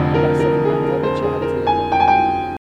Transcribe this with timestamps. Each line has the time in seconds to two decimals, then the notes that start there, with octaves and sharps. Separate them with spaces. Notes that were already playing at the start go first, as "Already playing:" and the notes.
Already playing: F1 F2 D3
0.14 A#4
0.40 A#4
0.65 G#4
0.85 A#4
1.03 C5
1.23 G#4
1.42 A#4
1.67 G#5
1.92 G5
2.00 G#5
2.08 G5